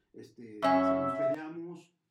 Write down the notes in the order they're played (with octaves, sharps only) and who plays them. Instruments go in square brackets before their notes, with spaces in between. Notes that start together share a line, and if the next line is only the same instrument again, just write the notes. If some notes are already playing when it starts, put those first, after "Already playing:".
[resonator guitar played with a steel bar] F#2 C#4 [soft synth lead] E5